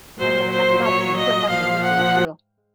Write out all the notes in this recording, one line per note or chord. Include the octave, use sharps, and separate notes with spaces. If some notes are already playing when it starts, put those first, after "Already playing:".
A#2 F#3 C5
C5
C#5
D#5
A#2 F3 F5
F#5